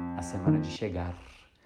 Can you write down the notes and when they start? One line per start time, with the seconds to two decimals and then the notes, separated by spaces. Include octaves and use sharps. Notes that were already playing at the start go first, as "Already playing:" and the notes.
Already playing: F2
0.46 D#3 A#3 D#4 A#4